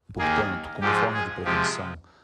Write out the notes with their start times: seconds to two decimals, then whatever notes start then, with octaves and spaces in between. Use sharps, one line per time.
0.19 D#2 D#3 A#3 G#4
0.81 G#2 F3 G#3 G4
1.14 G#4
1.44 C3 F3 G#3 G4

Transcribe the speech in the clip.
Portanto, como forma de prevenção,